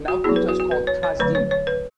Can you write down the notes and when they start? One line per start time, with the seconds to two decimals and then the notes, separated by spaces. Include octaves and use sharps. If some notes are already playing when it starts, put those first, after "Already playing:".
0.08 F#4
0.24 F#3 B3 E4 G#4
0.36 B4
0.49 F#4
0.60 F#4
0.71 B4
0.87 C#5
1.03 C#5
1.19 D3 F#3 A3 B4
1.35 C#5
1.51 C#5
1.67 B4